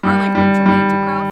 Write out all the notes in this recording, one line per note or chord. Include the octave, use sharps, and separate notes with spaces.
G3
G3
G3